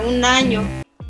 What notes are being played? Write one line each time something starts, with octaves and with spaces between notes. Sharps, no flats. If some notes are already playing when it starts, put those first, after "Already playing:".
Already playing: C2 C3
G#3
C2 C3 G3